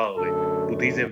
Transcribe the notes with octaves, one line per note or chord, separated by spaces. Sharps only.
F#2 D3 A3 A4